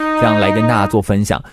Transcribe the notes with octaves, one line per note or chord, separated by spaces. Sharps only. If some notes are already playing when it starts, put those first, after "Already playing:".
Already playing: D#4